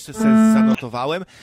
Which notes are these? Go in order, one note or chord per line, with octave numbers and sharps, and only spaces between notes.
A3